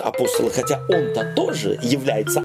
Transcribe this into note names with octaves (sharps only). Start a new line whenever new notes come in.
C5
B4
E2 A#4
C3
E3 A4
E3
D#3
D#3
D3
F4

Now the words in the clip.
апостола, хотя он-то тоже является